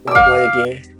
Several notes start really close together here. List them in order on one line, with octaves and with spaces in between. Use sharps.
E6 D6 F5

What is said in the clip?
como puede que